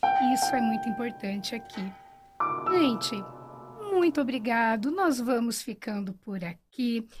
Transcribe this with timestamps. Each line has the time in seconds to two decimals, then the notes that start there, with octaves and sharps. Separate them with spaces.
0.03 G5
0.42 G5
2.40 D6
2.66 E6